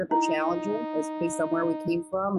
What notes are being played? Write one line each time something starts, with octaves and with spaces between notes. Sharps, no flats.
D#4 E4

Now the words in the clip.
of a challenger as based on where we came from